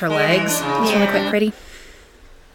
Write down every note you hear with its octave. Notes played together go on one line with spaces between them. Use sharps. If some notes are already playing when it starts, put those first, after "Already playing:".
G#3
E3
D4
C#3
C3
D4